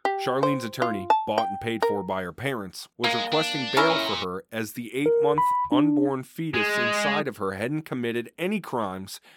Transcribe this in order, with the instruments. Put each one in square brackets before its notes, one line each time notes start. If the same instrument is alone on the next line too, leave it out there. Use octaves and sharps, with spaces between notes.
[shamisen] G4
C5
F4
A5
G5
A#4
[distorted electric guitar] G#3 [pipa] A#3
[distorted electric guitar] D4
[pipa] C#4 E4 A#4
[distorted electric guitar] A#2
[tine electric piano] A#4
B5
D4
[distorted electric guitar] G#3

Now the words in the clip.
Charlene's attorney, bought and paid for by her parents, was requesting bail for her as the eight month unborn fetus inside of her hadn't committed any crimes,